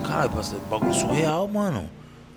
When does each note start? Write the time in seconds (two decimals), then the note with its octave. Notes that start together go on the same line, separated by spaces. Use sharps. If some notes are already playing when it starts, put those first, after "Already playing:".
Already playing: F1 E2 D3 G3 F4
0.82 E1 D2 C3 E3 G3 F4
0.95 E4
1.09 D4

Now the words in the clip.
Cara, bagulho surreal, mano.